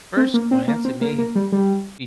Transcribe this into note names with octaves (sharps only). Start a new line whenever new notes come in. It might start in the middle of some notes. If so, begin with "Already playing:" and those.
C4
A#3
C4
A#3
C4
A#3
A#3
G3
G3